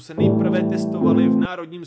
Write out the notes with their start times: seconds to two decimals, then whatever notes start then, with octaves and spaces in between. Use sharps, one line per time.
0.18 A2 E3 G3
1.01 A2 E3 A3 C4 F4